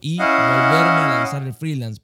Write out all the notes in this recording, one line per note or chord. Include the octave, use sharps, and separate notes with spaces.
C#4 E4 D#5 F5 F#5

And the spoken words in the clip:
y volverme a lanzar el freelance.